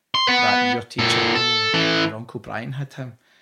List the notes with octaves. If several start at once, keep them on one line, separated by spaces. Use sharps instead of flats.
C6
B4 F#5
A#2 A4
A4
E3 A4